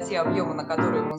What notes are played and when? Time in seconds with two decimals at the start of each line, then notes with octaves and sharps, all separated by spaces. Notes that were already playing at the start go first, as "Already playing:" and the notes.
Already playing: F2 D3 A3 C4
0.25 C3 F3 A#3 D4
0.78 A#2 G3 A#3 D4
0.95 A4